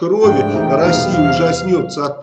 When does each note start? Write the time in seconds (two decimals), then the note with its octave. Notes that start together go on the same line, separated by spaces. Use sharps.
0.24 G#2 F3 A3 D4 G4 G5
0.54 C3 E3 A3 C4 D#4
0.83 E2 B2 G3 B3 D#4 F5
1.11 E2 C3 F3 F5